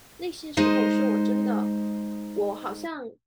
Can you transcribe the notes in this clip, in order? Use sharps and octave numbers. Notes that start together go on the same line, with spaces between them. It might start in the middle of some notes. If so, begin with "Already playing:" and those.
G#3 D#4 C5 D#5